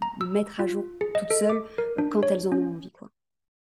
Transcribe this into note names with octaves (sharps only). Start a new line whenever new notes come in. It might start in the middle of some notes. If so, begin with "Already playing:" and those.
A#5
E6
F4
G#4
D#5
A4
D6
A#4
D4
C#5
C#4